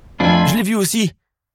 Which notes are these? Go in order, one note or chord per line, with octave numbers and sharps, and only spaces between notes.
F2 F3 A3 D4 F4 G#5 B5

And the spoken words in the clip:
Je l'ai vu aussi.